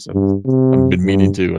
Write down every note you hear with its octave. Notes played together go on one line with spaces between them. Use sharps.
G2
C3
G2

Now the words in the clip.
I've, I've been meaning to.